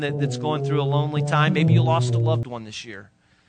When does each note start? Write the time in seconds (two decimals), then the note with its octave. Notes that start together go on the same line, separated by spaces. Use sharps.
0.09 D3
0.17 C#3
0.25 B2
0.54 C#3
1.16 D3
1.47 F#3
1.58 E3
1.67 A#2
1.78 B2
1.94 B2
2.08 A#2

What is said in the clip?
that, that's going through a lonely time. Maybe you lost a loved one this year.